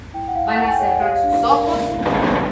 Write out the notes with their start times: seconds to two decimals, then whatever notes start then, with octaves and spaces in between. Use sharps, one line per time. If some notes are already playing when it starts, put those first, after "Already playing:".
0.13 E4 G5
0.28 F#5
0.35 E4 F5
0.57 A4 F#5
0.67 G#5
0.72 G5
0.79 C#5
0.86 F#5
1.01 G4 F5
1.16 F5
1.23 D4
1.30 F5
1.45 A#4
1.66 D5
1.88 E4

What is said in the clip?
Van a cerrar sus ojos,